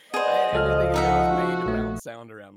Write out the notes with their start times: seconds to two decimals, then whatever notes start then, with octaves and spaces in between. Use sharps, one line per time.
0.14 G#4 B4 C5 D5 D#5 F#5
0.53 C#2 F3 A4 F6
0.94 D#4 E5 F#5
1.28 F#4
1.66 A#1 A3